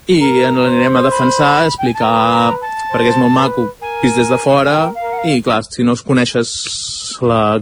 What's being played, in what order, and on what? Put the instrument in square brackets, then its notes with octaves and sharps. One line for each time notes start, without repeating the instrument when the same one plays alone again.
[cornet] A#4 [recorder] A#5
[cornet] C5
[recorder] B5
G5
G#5
A5
[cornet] B4 [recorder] A#5
[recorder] A#5
A5
[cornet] C5
B4
[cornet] A#4 [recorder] G#5
[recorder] G#5
[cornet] A#4 [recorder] G5
[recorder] F5
[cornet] A#4
[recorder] F#5
F5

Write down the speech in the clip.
i en l'anirem a defensar, a explicar perquè és molt maco, vist des de fora i clar, si no es coneixes la